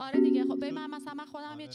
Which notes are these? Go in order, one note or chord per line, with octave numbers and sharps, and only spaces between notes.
B3 C#4 F#4 G4